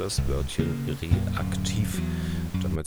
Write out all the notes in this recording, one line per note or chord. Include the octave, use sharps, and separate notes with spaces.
C2
C#3 A#3
B1 F#2 A#3
D1 F#2
E2 F#3
F#2